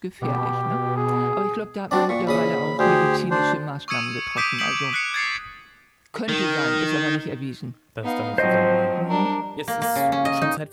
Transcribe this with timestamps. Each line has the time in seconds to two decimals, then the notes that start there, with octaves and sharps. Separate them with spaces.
0.22 B2 G4
0.97 G#4
1.91 C4 D4 F#4 D5
2.09 A#2 C#6
2.27 A#1 C#3 B5 D#6
2.79 D2 G4 G#4 C5
3.31 D4 C5
3.88 C#6 D#6 E6 G#6 C#7 D#7
4.36 D6 D#6 G6 B6 D7 D#7
4.59 D#6 G6 B6 D7 F#7
4.93 D#6 F#6 B6 C#7
5.14 G#6 A6 C7 C#7
6.29 D#3
8.03 B3 D#4 F5
8.38 F3 F#3 C4 C5 D#5
9.09 G3 D4 A#4
9.68 A#3
9.82 A#3
9.96 C#3
10.12 C#4
10.25 D#5
10.42 D#4